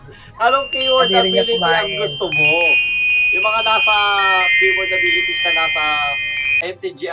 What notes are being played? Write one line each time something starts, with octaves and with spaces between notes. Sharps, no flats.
F7
F7
G7
D#7
F7
D#7
F7
F7
F7
G7
F7
D#7
D7
A#6
C7
D7
G7
D#7
D7
D#7